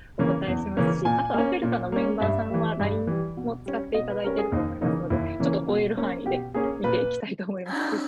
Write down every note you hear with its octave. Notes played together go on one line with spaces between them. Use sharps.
C#3 E3 A#3 C#4
E2
C#3 E3 A#3 C#4
A#2 G#5
A#3 C#4
A#2
A#3 C#4
G2 E5
E3 G3
G2
E3 G3
B2
G3 C#4
B2 D#5
B4
G3 C#4 A#4
G#4
D#2 D#4
C#3 E3 A#3 C#4 D#4
D#2 E4
C#3 E3 A#3 C#4
B2
A#3 C#4
B2 G4
A#3 C#4 G#4
A#2 B4